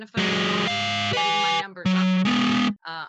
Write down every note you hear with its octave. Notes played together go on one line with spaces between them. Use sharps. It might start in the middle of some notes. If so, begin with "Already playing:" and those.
F#3 G#3
G#2 F5
B4 G#5
F#3
G#3 B3